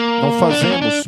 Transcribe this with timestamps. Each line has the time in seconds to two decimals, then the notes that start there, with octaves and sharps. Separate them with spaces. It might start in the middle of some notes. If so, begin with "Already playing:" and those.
Already playing: A#3
0.51 D4
0.61 A#3
0.71 C#4
0.82 D4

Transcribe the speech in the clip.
não fazemos.